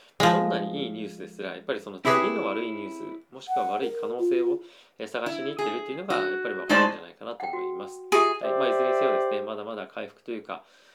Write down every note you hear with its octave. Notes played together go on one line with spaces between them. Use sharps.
F3 G#3
C4 E4 G4 G#4 B4 C#5
F#5
A#4
F4
E4
G#4
F#4
A2 G#3 D#4 C5 D5 A5
F#5 G5
F#4
F4 G4 G#4 E5
G4 C5 D5 E5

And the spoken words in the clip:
まあ、どんなにいいニュースですらやっぱりその次の悪いニュースもしくは悪い可能性を探しにいってるっていうのがやっぱりわかるんじゃないかなと思います。はいまあ、いずれにせよですねまだまだ回復というか